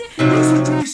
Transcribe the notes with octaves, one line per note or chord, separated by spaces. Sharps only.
C3 F3 F#3 D#4